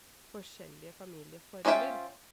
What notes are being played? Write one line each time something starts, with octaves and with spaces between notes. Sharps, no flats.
F3 C#4 F4 E5 G5